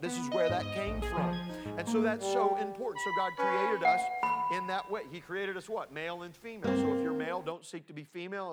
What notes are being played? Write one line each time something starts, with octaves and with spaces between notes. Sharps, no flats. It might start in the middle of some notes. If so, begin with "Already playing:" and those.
B3
D#5
G#2
D#5
A#1
G#4
F3
G#6
D#4
G#2
A#3
G3
B5
C#4 B4
F#5
B5
A#3 C4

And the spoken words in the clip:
This is where that came from. And so that's so important. So God created created us in that way. He created us what? Male and female. So if you're male, don't seek to be female.